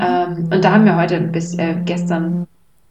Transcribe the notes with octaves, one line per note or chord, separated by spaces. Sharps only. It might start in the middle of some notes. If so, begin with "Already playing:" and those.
E3
F3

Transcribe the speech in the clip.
Ähm, und da haben wir heute bis äh, gestern